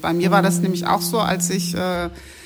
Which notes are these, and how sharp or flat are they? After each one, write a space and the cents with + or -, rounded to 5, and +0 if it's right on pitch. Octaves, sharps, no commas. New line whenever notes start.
F3 -15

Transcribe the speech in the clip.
Bei mir war das nämlich auch so, als ich äh,